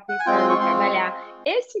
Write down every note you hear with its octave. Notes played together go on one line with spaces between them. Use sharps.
F#5
G#5
G#3 C4 F4 G5
C6
C#6
G#3 C4 F4 C6